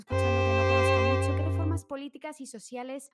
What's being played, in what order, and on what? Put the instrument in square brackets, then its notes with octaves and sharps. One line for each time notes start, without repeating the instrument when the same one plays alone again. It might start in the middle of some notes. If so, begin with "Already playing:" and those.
[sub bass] F#2 [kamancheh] G4 C5